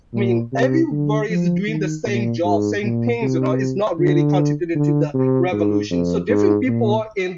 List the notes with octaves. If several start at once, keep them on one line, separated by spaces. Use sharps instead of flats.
A#2
C3
D3
F3
D#3
A#2
G#2
A#2
C3
D3
D3
C3
G#2
F2
G#2
A#2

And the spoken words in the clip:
I mean everybody is doing the same job, same things, you know, it's not really contributed to the revolution. So different people in